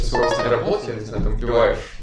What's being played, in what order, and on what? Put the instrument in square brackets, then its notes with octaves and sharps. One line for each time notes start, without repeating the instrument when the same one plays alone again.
[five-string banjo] A5
D#5
C#5
D#5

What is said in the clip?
в своей офисной работе, я не знаю, там, вбиваешь,